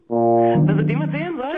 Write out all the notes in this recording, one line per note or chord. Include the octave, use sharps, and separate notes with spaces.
A#2
D#3 F#3 B3 D4